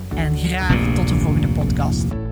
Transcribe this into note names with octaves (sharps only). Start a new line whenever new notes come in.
F1 A#1 G2 A#2